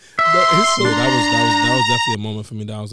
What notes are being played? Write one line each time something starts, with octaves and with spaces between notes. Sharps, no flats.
E5 C6
D4 A#5